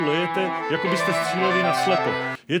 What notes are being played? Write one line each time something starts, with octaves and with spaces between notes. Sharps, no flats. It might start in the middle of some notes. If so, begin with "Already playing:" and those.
Already playing: E3
C4
E4
A4
B4
E3 C5
D5
E5
F#5
C3 C5
D5
G5
F#5
E5
A4
B4